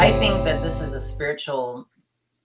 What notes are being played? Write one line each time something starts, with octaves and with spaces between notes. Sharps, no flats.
G1 A2 C3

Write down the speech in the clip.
I think that this is a spiritual